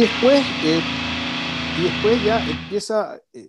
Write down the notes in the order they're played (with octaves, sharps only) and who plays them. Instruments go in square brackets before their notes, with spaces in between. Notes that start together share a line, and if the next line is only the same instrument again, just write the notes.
[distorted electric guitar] E2 C#3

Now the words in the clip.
después, y después ya empieza,